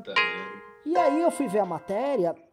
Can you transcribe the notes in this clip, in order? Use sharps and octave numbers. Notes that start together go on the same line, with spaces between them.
G#4 A#4 C6
C5 F5 B5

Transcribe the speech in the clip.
Tá. E aí eu fui ver a matéria,